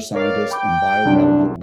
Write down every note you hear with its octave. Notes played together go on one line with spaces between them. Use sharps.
A#4 C#5 D5 F5
G5 B5 D6
C2 F#2 D4